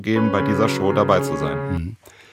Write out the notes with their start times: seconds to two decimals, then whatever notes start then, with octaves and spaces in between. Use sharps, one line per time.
0.15 C#4 B4
0.40 C#3
0.65 F#3
0.90 C#3
1.15 C#4 G#4
1.41 C#3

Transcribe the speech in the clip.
geben, bei dieser Show dabei zu sein. Mhm.